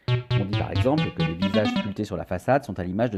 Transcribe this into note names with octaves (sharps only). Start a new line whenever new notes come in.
B2
B2
A2
G2
E3
E3
G3
A3
B3
G3